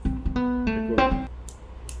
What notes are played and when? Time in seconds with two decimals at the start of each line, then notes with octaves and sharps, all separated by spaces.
0.05 C4
0.25 C4
0.36 B3
0.67 A3
0.98 C4
1.11 C4